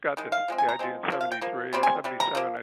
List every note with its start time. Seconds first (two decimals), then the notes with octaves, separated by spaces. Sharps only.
0.17 D#3 G#3
0.32 F5
0.48 F3 G#3 C4
0.58 G#5
0.69 A#5
0.79 F3 G#3 C4
1.10 F3 A#3
1.21 F5
1.32 G5
1.41 F3 A#3
1.73 C3 G3 C4
1.83 G#5
2.04 C3 G3
2.20 A#5
2.35 F3 A#3